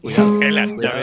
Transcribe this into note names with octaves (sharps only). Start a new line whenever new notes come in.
G#3